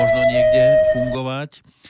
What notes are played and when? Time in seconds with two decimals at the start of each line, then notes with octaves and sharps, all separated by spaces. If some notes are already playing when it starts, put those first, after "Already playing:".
Already playing: E5
0.32 D#5